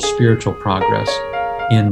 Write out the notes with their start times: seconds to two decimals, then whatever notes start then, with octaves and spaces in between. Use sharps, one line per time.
0.03 G#4
0.81 A#4
1.07 C#5
1.33 F5
1.59 F5